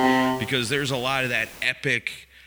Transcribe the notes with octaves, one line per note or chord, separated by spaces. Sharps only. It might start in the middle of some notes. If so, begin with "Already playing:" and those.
Already playing: C3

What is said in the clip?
mm-hmm. because there's a lot of that epic.